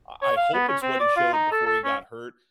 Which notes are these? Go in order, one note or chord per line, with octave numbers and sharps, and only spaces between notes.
C#5
F5
B3
C#4
C4
D5
F4
D#4
A4
A4
C#4